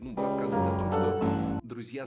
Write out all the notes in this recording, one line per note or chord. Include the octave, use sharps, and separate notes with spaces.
C#2 G3
F#2 A#3
G2 A4 F#5
A1 G2 E6